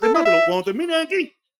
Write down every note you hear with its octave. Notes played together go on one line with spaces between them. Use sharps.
A4
E4
E5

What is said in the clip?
Es más, te lo, cuando termines aquí,